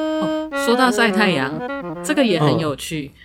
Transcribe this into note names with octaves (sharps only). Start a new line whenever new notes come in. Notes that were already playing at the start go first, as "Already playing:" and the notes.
Already playing: D#4
C#4
B3
F#3
G#3
F#3
F3
C#3
D#3
B3
C#4
F3
D#3
F3
F#3
A#3
G#3
A#3
G#3
F#3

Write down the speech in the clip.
哦，说到晒太阳，这个也很有趣。